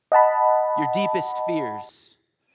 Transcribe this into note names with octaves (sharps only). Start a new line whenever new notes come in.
D#5 F#5 A5 B5